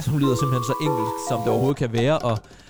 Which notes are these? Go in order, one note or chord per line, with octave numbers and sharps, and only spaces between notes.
E4 G#4 B4 C6
D6
C#6
B5
E4 G#4 B4 A5
B5
A#5
F5
G4 B4 D5 F#5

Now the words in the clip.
som lyder simpelthen så engelsk, som det overhovedet kan være, og